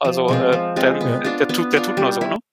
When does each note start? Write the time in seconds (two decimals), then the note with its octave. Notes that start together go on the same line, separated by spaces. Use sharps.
0.05 F3
0.28 G#3 C4 F4
0.52 F3
0.76 G#3 C4 F4
1.01 B3
1.25 D4 F4
1.49 B3
1.73 D4 F4
1.97 G3
2.21 E4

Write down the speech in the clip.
Also ja. ähm, der, ja. der, tut, der tut nur so, ne?